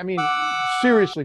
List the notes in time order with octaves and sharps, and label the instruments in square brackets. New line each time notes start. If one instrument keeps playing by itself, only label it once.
[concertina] F#5 D6 E6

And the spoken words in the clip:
I mean, seriously,